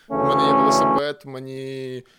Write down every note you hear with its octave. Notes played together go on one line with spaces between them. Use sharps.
D2 C#3 E3 A3 C#4